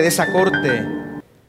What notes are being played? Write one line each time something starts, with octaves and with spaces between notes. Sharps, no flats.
D3 A#6
A6
G3
A6
D2
G6
A#3 G6
D3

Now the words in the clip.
de esa corte,